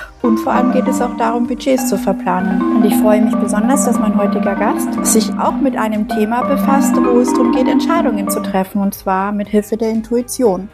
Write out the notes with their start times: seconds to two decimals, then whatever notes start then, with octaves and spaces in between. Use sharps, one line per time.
0.24 E4
0.50 A3
0.55 G3
0.70 A3
0.86 D4
1.78 B3
2.40 A3
2.51 B3
2.60 E4
2.71 B3
2.81 A3
2.92 B3
3.02 B3
3.12 B3
3.23 A3
3.33 G3
3.64 B3
3.74 G3
3.85 A3
3.95 G3
4.18 G3
4.25 A3
4.36 A3
4.46 A3
4.57 D4
4.67 E4
4.77 B3
4.87 A3
4.98 G3
5.08 A3
5.50 B3
6.11 A3
6.42 G3
6.52 G3
6.63 A3
6.68 D4
6.73 B3
6.84 B3
6.94 E4
7.04 G4
7.28 D4
7.34 E4
7.45 D4
7.55 B3
7.66 D4
7.97 A3
8.27 G3